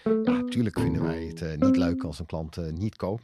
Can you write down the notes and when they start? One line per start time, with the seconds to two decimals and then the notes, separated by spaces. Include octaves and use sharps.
0.06 A3
0.27 B3
0.77 D1 A#1 F2
1.01 E2
1.62 C4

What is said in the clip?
Ja, natuurlijk vinden wij het eh, niet leuk als een klant eh, niet koopt.